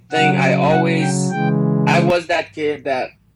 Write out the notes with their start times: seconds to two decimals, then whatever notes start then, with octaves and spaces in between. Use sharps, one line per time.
0.12 C#3 F#3 F#5
0.71 F#5
1.01 G5
1.31 C#3 E3 G#3 G5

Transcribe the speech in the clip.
thing I always I was that kid that